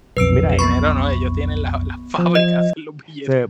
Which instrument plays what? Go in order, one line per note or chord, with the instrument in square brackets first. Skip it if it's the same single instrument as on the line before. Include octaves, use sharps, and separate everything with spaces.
[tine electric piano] B1 F2 [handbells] B4 E6 D7
[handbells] B3 B5 C#6
[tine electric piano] F3
[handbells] D#5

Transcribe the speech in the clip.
Mira, dinero no, ellos tienen las la fábricas, los billetes.